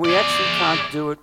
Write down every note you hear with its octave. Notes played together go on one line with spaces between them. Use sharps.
G#4 D5